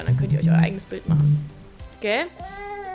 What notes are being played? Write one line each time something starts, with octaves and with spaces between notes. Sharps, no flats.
B2
C#3
D3
E3
E3
D3